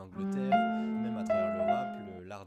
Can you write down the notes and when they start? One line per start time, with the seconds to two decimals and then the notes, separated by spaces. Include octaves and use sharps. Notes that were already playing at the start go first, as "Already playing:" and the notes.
0.13 G3
0.51 A3 F5
1.30 G#3 E5
1.59 E5
1.68 F5